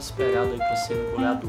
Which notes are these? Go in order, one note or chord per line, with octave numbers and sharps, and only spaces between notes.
G4
F5
A#4
C4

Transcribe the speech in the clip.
esperado aí para ser no Curado